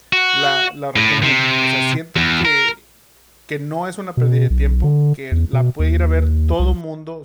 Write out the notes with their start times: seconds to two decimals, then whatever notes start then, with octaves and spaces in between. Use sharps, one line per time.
0.13 F#4
0.96 A2
1.23 C3
2.16 E2
2.45 A#4
4.17 B2
4.50 B1
4.84 D3
5.32 E2
5.53 B2
5.79 D#2
6.59 C2